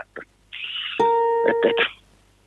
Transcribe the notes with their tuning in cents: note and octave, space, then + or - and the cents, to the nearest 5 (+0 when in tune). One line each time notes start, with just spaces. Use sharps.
A#4 -10